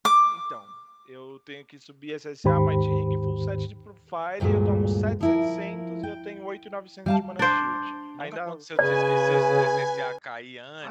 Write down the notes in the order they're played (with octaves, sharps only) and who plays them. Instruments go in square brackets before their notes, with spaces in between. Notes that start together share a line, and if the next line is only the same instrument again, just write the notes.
[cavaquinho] D6
[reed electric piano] D#2 G#2 D#3 G4 C5 B5
[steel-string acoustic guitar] D2 G2 A#2 F#3 G#3
F3 E4 A#4
G5
G3 F5 A5
[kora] D4 C5
[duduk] C#3 [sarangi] B4 [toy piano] D5 [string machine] G#5